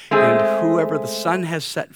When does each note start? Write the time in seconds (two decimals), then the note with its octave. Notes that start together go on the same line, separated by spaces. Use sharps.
0.11 G#3 A3 C4 G#4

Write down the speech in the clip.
and whoever the Son has set